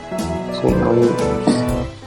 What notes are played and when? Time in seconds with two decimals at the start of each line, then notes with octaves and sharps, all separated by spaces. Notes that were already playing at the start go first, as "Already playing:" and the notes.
0.11 F#3 E5
0.29 E5
0.39 B2
0.49 D5
0.64 F#3 D5
0.73 C5
0.79 B4
0.93 B2 A4
1.08 B4
1.21 G3 A4
1.49 B2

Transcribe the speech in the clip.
そんなに。